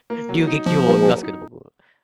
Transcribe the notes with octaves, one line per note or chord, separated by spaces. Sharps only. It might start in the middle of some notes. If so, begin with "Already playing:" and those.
A#3
F#3
D#4
B2 F3
A#3
F#3
D#4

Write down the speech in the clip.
流撃を見ますけど、僕。